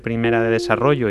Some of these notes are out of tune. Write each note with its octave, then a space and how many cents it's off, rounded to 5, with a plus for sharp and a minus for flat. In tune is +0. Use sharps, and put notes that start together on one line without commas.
F4 +5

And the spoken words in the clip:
primera de desarrollo